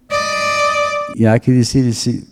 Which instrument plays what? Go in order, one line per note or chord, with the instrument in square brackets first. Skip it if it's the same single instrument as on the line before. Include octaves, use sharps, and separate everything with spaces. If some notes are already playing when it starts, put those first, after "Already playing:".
[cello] D5 [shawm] D#5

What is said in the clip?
y hay que decir,